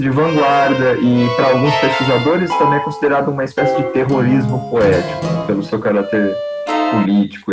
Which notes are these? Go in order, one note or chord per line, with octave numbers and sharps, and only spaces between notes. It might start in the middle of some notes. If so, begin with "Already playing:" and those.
A#4 C5
B4 E5 C#6
A4 A#4 C5 D#5 E5 A#5
F5
A4 G#5 B5
E4 G4 C5
F#4
C#3 G#3
F5
F#2 D3 D#3
E4 F4 B4 C5
E3 G#3 C#4 G#4 D5 D#5
D5
D#4 F4 A4 C5 E5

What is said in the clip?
de vanguarda e, para alguns pesquisadores, também é considerado uma espécie de terrorismo poético, pelo seu caráter político